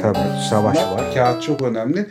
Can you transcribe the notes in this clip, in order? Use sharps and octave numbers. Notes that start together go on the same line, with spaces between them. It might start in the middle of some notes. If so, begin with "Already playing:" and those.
C#3 G3 C4 G#5
G5
E4 A4 D6
B1 E2 D#6
E4 E5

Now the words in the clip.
Tabii, açısından savaş var. Kağıt çok önemli